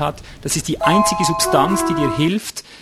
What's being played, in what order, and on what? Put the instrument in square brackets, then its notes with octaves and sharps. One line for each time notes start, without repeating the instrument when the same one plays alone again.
[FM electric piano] E5 C6 [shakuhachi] G#5
[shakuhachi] F#4
E4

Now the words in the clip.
hat. Das ist die einzige Substanz, die dir hilft,